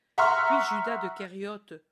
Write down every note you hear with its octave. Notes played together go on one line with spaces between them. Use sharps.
E5 F#5 A#5 C6 C#6 F6